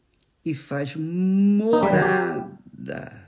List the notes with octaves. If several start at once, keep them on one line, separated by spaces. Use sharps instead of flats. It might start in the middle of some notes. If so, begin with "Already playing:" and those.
D#4
G3
D#3
G4